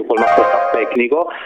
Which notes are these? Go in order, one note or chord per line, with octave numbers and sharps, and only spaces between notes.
C5 C#5 D#5 F5 G5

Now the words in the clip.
o con il nostro staff tecnico,